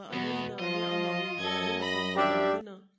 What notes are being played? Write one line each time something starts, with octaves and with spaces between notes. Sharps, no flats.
E2 B2 B3
F3 F4 D#5
F#2 A4 G#6
B5 A#6
G3 D4 G4 E5